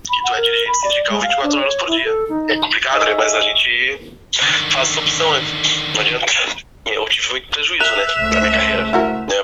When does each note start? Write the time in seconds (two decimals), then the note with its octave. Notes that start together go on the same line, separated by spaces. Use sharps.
0.09 B5
0.24 F#5
0.37 A#4
0.67 B5
0.84 D5
1.09 G#3
1.23 F5
1.43 D4
1.60 C#5
1.87 E4
2.04 A4
2.29 D#4
2.92 D#4 G#4 C#5 D#5 E5
4.42 D3 D#3
7.80 A#4 E5 F#6 F7
8.17 C#2 A3 C5
8.93 E4 F#4 A#4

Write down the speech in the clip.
Que tu é dirigente sindical 24 horas por dia. É complicado, né? Mas a gente faz essa opção, né? Não adianta. Eu tive muito prejuízo, né? Na minha carreira. Né?